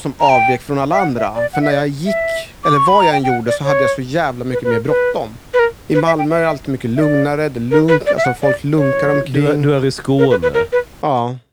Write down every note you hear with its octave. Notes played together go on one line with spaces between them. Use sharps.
A#5
G5
E5
F#5
E5
D5
F#5
E5
D5
E5
D6
C#6
B5
A#5
G5
G5
F#5
D5
C#5
B4
B4
A#4
B4
B4
A#4
B4
E5
G5
E5
E5
D5
A#4
B4
D5
E5
F#5
D5
C#5
A#4
B4
B4
A#4
B4